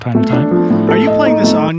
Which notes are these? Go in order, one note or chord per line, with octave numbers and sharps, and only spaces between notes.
A3
D4
F3
A2
A4
D#5
D#4
A3